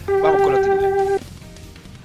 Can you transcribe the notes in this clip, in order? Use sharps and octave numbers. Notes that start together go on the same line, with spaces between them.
G4